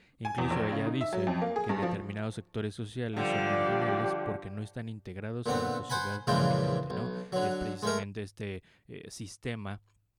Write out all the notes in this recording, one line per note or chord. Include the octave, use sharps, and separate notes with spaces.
G#5
E2
A#1
C#3
D#4
E5
F#3
F2
A#3
G#4
G2
F3
D3 F3 G3 G4 D5
A#2 D3 B3 C4
C5 F#5 G#5 B5
A#1 A#2 C#3 E3 G#3 G5
B1
D3 F#3
G#3 A3 A#4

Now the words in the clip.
Incluso ella dice que determinados sectores sociales son marginales porque no están integrados a la sociedad dominante, ¿no? Es precisamente este eh, sistema